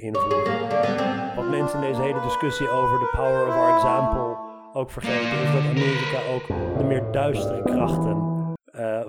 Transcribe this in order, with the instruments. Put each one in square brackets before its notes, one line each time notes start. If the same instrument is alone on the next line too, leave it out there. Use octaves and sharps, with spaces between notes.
[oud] C#5
G#4
A#3
D3
B3
C4
[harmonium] F4
D4
A#3
B4
A#4
C5
E4
A3
[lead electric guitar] A#3 D5
D3
A#4 B4
[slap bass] F2
A2
G2
B3
E3